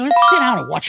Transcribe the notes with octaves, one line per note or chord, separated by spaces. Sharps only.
F5
B5
D6
F6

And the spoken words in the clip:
let's sit down and watch